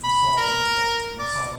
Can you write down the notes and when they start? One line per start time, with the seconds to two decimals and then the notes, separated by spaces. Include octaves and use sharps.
0.04 B5
0.37 A#4
1.19 D5